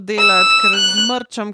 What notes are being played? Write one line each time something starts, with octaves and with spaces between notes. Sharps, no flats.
E6
F#6